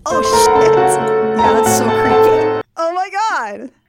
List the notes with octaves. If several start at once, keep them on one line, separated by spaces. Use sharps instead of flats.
A3 C5 C6
C6
A3 A#4 A#5
F#5
C#3 A4 A5
C#3 F#4 F#5
A3
A3
A#5
C4 A4 A5
A2 F#4 F#5
A3 A4 A5
F#5
C4 A4 A5
D#4